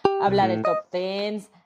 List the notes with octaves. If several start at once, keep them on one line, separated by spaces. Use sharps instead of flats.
G4
C2
A2
D#5